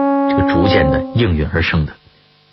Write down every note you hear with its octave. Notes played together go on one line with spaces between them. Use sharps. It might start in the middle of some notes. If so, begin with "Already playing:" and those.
Already playing: C#4
C4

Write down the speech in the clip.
这个逐渐的应运而生的。